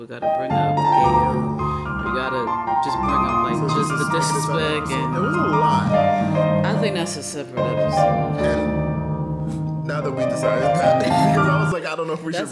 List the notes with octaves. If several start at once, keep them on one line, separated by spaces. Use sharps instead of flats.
F3 D#5 G5
D3 F5 A5
F3 A#5
A5
G5 A#5
D2 A#5 D6
D2
D2 C6 D#6
C2 D6 F6
F6
C6 D#6
F3
C6
A#5 D6
A#2
A5 C6
F3 G5 A#5
A5 C6
C2
D6
C6 D#6
A#2
C6 D#6
D#3
C6 D#6
D#3
D6 F6
D#3
A#5 D6
D#3 A#5 D6
D6 F6
D#2
C6 D#6
D#3
A#5 D6
G2 D#6
F6
C6 D#6
D#3
A#5 D6
G2
D#5
G2 D5 F5
D#3
C5 D#5
G2
F3 D5
F3
F3
D3 C5 D#5
C5 D#5
D#2
G5
D5 F5
D3
D2 D5
D#3
D2
D#3
D#3
C3
C3 C5
D#5
D5
D#3
C5 D#5
F2
D5 F5
C3 D#5 G5
D#3 F5 A5
D#3 D6 F6